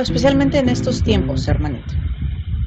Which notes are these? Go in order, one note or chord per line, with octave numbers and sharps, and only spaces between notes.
F#1 D#2 E3
A1 A2 C3
C3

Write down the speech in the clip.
Especialmente en estos tiempos, hermanito.